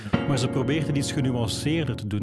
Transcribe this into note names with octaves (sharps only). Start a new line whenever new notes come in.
E2 G#2 B2 F3 A#3 C#4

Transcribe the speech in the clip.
maar ze probeert het iets genuanceerder te doen.